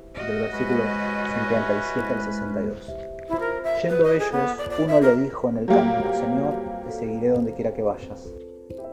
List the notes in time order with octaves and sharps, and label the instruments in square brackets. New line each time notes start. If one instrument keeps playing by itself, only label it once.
[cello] F#4 D#5 [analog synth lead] F6
[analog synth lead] G#3 [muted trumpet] C#4 [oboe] B4
[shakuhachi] E4
A#4
E5
B4
D#5
G#4
B3
D5
D5
E5
A#4
[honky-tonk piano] F#3 G3 A#3 G4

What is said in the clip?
del versículo 57 al 62. Yendo ellos, uno le dijo en el camino, Señor, te seguiré donde quiera que vayas.